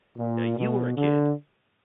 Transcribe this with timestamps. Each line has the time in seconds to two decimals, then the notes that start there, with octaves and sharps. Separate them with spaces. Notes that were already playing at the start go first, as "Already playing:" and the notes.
0.18 A#2
0.56 B2
0.96 D3